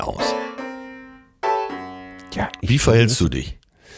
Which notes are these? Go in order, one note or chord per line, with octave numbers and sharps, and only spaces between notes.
A#3 C4 A4 B4 C#5 D5
C4 A#4
G4 A4 B4 C#5 E5 A5
F#2